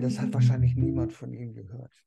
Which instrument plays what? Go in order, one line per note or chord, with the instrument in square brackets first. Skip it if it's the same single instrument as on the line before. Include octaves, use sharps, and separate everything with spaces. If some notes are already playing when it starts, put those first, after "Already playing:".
Already playing: [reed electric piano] B3
G#3
B2
E2
E4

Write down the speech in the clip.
Das hat wahrscheinlich niemand von Ihnen gehört.